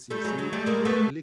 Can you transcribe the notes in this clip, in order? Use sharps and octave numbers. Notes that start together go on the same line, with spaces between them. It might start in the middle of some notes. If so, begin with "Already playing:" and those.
G3 A3
F#3 G#3
F#3 G#3
G3 A3
G#3 A#3
A3 B3